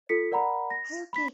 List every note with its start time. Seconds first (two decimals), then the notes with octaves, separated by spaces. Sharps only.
0.09 F4 A4 B6 C#7
0.32 A#4 D5 F#5 A#5 B5
0.70 A#6
1.13 B5 B6